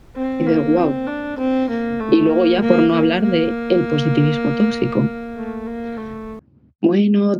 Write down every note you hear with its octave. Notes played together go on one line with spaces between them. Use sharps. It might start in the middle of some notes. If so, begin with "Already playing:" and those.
C4
A#3
C4
D4
C4
A#3
A3
A#3
A#3
A#3
A#3
A3
A#3
A3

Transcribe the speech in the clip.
Y dices, wow. Y luego ya por no hablar de el positivismo tóxico. Bueno,